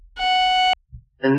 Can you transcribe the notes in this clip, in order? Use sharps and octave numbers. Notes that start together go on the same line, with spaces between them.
F#5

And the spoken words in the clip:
And